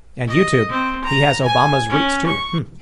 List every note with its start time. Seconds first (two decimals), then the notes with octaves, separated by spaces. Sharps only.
0.28 D#5
0.70 C4
1.05 A#5
1.44 G#5
1.89 C#4
2.27 C#6